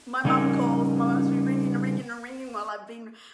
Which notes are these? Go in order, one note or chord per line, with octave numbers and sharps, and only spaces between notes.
C#3 G3 C#4 D#4 A#4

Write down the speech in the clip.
My mum calls. My mum's been ringing and ringing and ringing while I've been